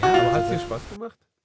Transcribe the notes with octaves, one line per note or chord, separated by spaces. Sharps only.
F#4
F4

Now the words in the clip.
Ja, Aber also hat es dir Spaß gemacht?